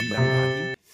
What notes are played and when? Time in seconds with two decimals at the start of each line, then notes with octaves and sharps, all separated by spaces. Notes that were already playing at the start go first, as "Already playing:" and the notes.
Already playing: A6 C#7 E7 G7
0.17 C3